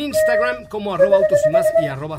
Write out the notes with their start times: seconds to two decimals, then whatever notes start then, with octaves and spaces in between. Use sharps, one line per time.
0.14 D#5
0.99 C#5
1.11 D5
1.21 D#5
1.31 D5
1.42 D#5
1.53 E5
1.64 D#5
1.74 E5